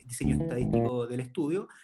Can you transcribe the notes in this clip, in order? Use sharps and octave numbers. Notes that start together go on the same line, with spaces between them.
D2
E3
G#1
A#2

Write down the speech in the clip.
diseño estadístico del estudio,